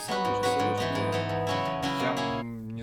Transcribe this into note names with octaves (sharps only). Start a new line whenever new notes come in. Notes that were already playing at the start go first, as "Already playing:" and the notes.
Already playing: D#4 G#4
F#3 B3 F#4 B4
G#2
F#3 B3 F#4 B4
G#2
E3 B3 D#4
G#2
E3 B3 D#4
E2
C#3 F#3 C#4 E4
E2
C#3 F#3 C#4 E4
A#3
C#4 E4 G#4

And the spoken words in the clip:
сами ты по себе думаешь, такие. Тимур? Я не